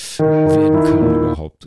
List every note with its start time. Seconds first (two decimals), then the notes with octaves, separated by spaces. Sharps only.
0.19 D#3
0.47 D#3
0.74 E4
1.01 A#2